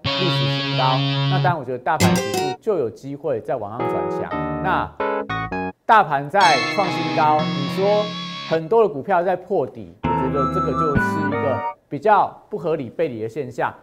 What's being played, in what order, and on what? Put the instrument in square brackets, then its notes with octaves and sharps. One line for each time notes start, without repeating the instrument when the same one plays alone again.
[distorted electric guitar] C#3 C#5
[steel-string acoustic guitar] D#2 B2 F3 F#3 A#3
G4 C5
F#4 A#4
[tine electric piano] E3 F#3 G#4
D#2 D3 A4 D#5
G#3 C#4 A4 B4
A1 F#5 C#6 D#6 A#6
F#2 G#5
[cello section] C3 D#3 B3 [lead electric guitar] F4 [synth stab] C#6 E6 C7
[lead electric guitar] C#2 G#4
[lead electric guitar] C#2 C#5 [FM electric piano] F3
[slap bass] D#2 [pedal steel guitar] E3 C4 E4 [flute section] A4 A#5
[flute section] D6 E6
[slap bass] G#2 A3 C4 [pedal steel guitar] G3 [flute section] B5 F#6
[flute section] A#4 A#5 [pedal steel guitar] D5 F#5 D#6